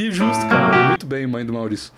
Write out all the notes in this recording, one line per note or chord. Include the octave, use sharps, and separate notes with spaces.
A2
C3 F#3 A#3
F#4 G4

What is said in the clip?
E justo, cara. Muito bem, mãe do Maurício.